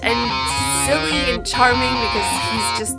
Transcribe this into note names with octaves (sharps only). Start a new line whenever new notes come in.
A#2
C#3
C3
C#3
D#3
F3
C#3
C3
A#2
F#2
A2
A#2